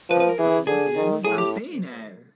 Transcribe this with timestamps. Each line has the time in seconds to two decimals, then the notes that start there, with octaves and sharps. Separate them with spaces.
0.10 F3 B4
0.20 B4
0.29 A#4
0.38 E3 G#4
0.67 D3 G#4
0.96 D#3
1.24 A2 G#4
1.38 G4